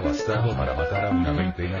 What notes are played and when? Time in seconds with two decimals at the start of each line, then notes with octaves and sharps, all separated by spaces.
0.04 D4
0.19 A4
0.35 A#2
0.52 C2
0.67 C5
0.79 B4
0.95 F5
1.11 C4
1.27 D3
1.39 F#3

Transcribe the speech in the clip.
bastado para matar a una veintena